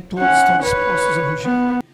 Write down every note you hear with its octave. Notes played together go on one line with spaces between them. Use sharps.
C#4 F#5
B4 C#5
B3